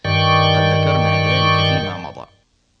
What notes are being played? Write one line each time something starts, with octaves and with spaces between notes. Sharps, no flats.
G2 D#3 D5 G5 C#6